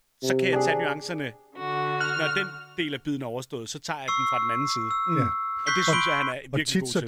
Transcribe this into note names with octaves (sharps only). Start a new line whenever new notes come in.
C3
D4 G4 G#4
D3 F#4
F6 F#6
C#6 E6 C7
E6
C#6 F#6 G6 B6 C7 G7
B5 C6 F#6 D7 G7